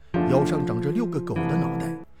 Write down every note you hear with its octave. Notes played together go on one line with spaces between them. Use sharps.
E2 D3 F3 A3 D4 F4
C2 C3 E3 F3 A3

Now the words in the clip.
腰上长着六个狗的脑袋，